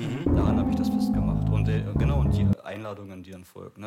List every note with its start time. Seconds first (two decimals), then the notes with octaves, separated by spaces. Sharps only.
0.26 A#1 E2 C#4
0.45 G#3 A3 B3 C4
1.13 G#1
1.95 C#2
2.25 G2 G#3